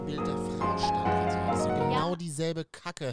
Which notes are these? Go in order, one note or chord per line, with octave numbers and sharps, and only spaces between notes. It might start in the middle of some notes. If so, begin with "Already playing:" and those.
Already playing: G#2 F#3 A#3
G#2 F#3 A#3 D#6
F#2 F3 G#3 C6
G#5
F#2 F3 G#3 F#5
F5
G#2 F#3 A#3 F5
D#5
F#5
A#4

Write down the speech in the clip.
Bild der Frau stand, Katja. Das ist ja genau dieselbe Kacke.